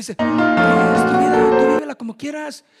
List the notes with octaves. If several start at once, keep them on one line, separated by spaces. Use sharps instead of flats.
A#2 D#4
F4
F3 A3 C#4 F4
F#4
A#2 F#4
F#4
F#3 A#3 A4
C5